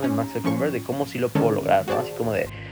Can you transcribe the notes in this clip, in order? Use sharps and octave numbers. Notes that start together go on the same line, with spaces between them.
C#4 G#5
F3 C#4 C#6
D3 D#3 G#3 C#4 A4 A#4
F#4 G#4 C5 D5 A5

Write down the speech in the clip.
De Mark Zuckerberg, de cómo sí lo puedo lograr, ¿no? Así como de,